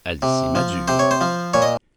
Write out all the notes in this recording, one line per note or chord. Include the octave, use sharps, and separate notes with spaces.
C3
F3
C3 C5
C#5
C5
F3
A#2 C#5
D#5